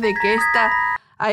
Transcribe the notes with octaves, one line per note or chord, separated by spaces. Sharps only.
A#5 A#6
A#5 G#6 B6
A#6
D#6 G#6 B6
B5 A#6
B5 A#6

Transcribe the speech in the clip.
de que ésta ha